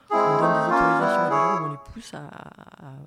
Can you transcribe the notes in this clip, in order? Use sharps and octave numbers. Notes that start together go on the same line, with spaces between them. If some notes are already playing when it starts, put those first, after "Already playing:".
G#3 C4 E4 G#4
A3 C4 D#4
A#3 C#4 F4
G3 B3 E4
E4 G#4 C#5